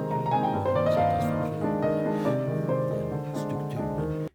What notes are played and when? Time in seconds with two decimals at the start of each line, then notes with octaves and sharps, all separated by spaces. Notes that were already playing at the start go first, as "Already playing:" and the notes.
Already playing: C3 D#3 G#3 C4 D#4 A#5
0.10 C3 A#5
0.26 A#5
0.31 D#3 G#3 C4 D#4 G#5
0.43 G5
0.54 G2
0.65 C5
0.75 D#3 A#3 D5
0.86 D#5
0.96 G2 F5
1.19 D#3 A#3
1.40 D#3
1.61 G#3 D4
1.82 D#3 D#5
2.05 G#3 D4
2.25 C3 D5
2.47 D#3 G#3
2.69 C3 C5
2.91 D#3 G#3
3.11 D3
3.34 G#3 D4
3.55 D3
3.76 G#3 D4
3.98 D#3